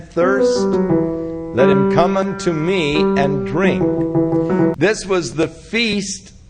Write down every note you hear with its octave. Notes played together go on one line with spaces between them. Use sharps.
C4
B3
G3
F#3
E3
G3
G3
F#3
E3
E3
E3
E3
F#3
E3